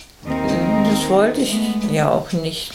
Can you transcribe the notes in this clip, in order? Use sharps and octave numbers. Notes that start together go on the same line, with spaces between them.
D#2 C4 D#4 A#4
G#3 A3 B3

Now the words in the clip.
das wollte ich ja auch nicht.